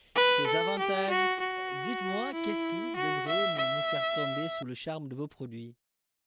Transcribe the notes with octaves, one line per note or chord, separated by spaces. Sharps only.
B4
A4
G4
F#4
F#4
E4
F#4
E5
E5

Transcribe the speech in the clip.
ses avantages. Dites-moi, qu'est-ce qui devrait me, faire tomber sous le charme de vos produits?